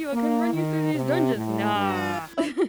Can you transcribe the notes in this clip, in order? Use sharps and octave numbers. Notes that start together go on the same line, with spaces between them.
A#3
D#3
C3
A2
G2